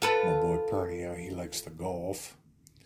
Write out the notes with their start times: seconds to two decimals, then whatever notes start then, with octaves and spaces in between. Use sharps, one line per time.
0.02 F4 A4 B4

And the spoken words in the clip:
my boy Pernia, he likes to golf.